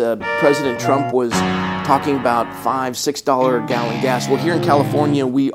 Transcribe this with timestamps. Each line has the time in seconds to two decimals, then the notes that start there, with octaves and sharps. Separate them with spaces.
0.21 A#4 D5
0.80 B2 F5
1.31 G#1 F#2 F#3 F#4
3.41 D#3 D4
3.70 C#2
4.34 A#2 C4 F4 A#4
4.73 D#3